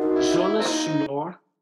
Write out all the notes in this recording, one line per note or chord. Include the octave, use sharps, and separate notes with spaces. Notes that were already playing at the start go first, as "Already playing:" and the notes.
Already playing: D#4 F#4 A#4 D#5 F#5
E4
E4
A#3 C4 D#4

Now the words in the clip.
Jonas Schnorr,